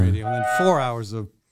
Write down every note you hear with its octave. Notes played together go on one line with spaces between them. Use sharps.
D#5 F#5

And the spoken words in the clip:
radio, and then four hours of